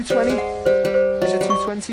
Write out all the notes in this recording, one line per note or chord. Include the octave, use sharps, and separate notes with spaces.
G3 C5
G#3
F#5
G3 C5
G3
C5
F#3 D#5
G3
C#6